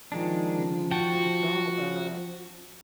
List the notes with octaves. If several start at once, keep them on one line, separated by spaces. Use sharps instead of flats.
D#3 F3 G#3 D4
F#4 G5 A5